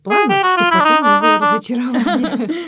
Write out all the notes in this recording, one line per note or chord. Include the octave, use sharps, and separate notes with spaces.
G#4
G4
F#4
F4
E4
D4
D#4
D4
D#4
D4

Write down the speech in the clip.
планов, чтобы потом не было разочарования.